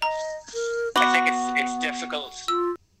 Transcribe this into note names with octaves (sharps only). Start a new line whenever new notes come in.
D#5 A#5
A#4
B3 F#4 B5 D6 G7
F4 E6